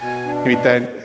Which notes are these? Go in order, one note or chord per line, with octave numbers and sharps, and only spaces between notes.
B2 G#5
D4
D4